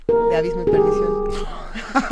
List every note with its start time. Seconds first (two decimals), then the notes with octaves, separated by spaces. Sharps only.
0.09 A#4
0.67 G#4
0.73 G4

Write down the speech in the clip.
de abismo y perdición.